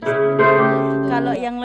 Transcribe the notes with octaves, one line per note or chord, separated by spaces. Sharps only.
C#3 E4
C#3 A3 C5
G4